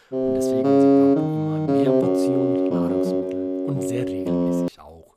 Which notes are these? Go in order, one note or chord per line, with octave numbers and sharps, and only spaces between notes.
C3
C#3
D#3
C#3
C3
F#2
F2
F#2
F#2
F#2
F#2
F2